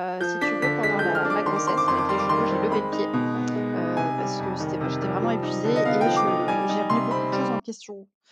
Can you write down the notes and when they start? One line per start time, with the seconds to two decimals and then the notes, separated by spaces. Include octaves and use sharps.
0.20 F3 G6
0.41 D4 B6
0.62 D3 B6
0.83 G#3 B6
0.99 G6
1.05 F3
1.15 F6
1.25 D4
1.30 D6
1.46 D#3 C6
1.56 D6
1.67 C4 C6
1.77 D6
1.88 F2 C6
1.99 D6
2.09 G3 C6
2.19 D6
2.29 D#3 C6
2.51 C4
2.71 G#3 B5
2.92 D#4
3.13 B2
3.35 B3
3.55 G#3
3.76 D#4
3.97 C3 G#5
4.18 G3
4.39 F2
4.60 D#3
4.80 C3
5.02 G3
5.22 F3
5.43 D#4
5.64 D3
5.76 D#5
5.85 B3 F5
6.01 G5
6.06 F3
6.17 D6
6.27 D#4
6.48 G3 G#5
6.69 D#4
6.90 C3 C6
7.11 C4 B5
7.32 G3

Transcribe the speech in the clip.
si tu veux, pendant la ma grossesse avec les jumeaux, j'ai levé le pied, parce que j'étais vraiment épuisée et j'ai remis beaucoup de choses en question.